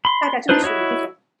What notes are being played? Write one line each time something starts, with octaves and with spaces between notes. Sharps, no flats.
B5 C6
D4 D#4 F4 B4 C5
E4 F#4 C#5 D#5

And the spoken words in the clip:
大家就是属于这种，